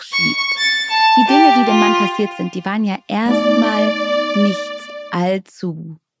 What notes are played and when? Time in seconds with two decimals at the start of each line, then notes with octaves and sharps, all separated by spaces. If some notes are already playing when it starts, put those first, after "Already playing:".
0.12 C#6
0.57 A6
0.90 A5
1.27 G4
1.66 F4
3.26 A3 B3 D#4 D5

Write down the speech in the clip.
schiebt. Die Dinge, die dem Mann passiert sind, die waren ja erstmal nicht allzu